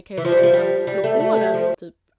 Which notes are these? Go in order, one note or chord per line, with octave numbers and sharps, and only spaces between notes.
E3
F3
G3
F3
G3
G3
A3
A3
G3
F3